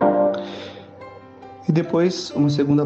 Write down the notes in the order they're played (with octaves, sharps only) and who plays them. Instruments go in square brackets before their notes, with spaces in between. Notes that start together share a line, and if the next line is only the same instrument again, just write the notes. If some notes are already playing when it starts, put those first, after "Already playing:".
[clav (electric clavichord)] G3 D4 F4 A#4 C5